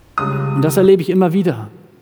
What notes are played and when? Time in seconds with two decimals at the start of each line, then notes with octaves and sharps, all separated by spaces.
0.18 C#2 C#3 G3 D#6